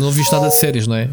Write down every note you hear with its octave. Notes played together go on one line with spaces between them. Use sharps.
A#5
C#5
F#5
A#4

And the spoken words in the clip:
Não viste nada de séries, não é?